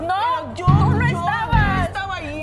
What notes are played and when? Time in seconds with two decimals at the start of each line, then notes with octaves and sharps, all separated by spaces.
0.67 F#2 C#3 E3 G#3
1.52 F#1 F2 C#3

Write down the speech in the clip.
No, yo- tú no yo- estabas. yo estaba ahí.